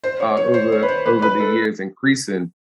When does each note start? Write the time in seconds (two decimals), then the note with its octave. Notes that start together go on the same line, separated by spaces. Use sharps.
0.04 C5
0.20 C#5
0.37 C#5
0.54 C5
0.72 C#5
0.82 B4
0.88 C5
1.06 B4
1.22 B4
1.40 A4